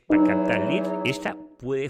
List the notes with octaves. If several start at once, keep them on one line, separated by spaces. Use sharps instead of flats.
E2 E3 F#3 D#4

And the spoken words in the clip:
para captar leads, esta puede